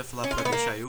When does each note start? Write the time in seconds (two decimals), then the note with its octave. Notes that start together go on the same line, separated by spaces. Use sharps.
0.24 C#4
0.31 F4
0.38 C#4
0.45 B3
0.53 A#3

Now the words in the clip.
a falar pra deixar eu